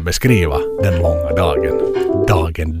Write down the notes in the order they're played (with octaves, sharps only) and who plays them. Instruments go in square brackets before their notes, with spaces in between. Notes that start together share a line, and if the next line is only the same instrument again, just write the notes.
[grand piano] A4
A4
C5
D5
B4
A4
G4
A4
G4
F#4
E4
G4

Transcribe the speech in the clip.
beskriva den långa dagen. Dagen